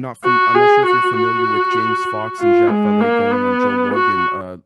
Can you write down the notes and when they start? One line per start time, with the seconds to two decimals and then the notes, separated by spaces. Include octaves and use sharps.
0.24 F#4
0.55 G#4
0.87 F#4
1.16 F#4
2.40 F4
2.70 G#3
3.01 A#3
3.31 B3
3.94 F#4